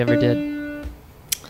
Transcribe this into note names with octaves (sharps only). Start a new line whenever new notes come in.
D4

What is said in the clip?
ever did?